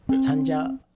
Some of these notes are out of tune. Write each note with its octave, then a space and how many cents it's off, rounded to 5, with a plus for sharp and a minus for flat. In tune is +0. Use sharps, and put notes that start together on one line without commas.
C4 +30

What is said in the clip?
参加